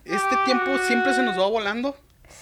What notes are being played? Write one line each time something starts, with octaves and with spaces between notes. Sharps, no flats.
G4
F#4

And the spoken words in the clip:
Este tiempo siempre se nos va volando.